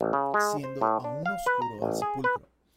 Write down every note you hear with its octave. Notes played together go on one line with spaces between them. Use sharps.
A1
C#3
G#3
C5
A2
D4
F5
B4
A#5
A1
G#4
B4